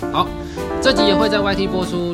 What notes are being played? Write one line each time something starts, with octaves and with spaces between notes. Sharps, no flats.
F2 D4 F4
E3
F2 G4 B4
E4 G4
F2 D4 F4
D4 F4
E2 B3 D4
D3
E2 A3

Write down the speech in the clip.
好。这集也会在 YT 播出。